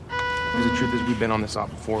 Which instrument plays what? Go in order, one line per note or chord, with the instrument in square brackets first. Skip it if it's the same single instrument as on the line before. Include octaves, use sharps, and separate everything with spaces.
[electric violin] B4
[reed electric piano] A#3 B3